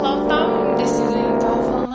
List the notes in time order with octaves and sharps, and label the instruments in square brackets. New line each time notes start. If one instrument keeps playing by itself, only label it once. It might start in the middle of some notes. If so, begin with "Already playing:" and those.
Already playing: [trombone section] D2 D3 G3
A#3
A#3
D2 C3 E3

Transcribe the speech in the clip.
lá, eu tava indecisa eu tava falando,